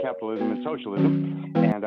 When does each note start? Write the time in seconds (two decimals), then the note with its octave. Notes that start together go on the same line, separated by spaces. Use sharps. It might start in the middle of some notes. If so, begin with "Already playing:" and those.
Already playing: A#4 C#5
0.36 B3 F#4 B4
0.96 D#3 F#3 C#4 F#4
1.55 E3 G#3 B3 E4 B4